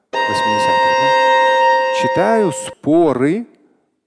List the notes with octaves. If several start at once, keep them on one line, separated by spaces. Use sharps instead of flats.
C5 A#5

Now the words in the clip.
80-х, да, читаю споры